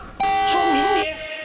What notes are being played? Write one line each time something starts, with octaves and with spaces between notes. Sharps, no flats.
G#4 G5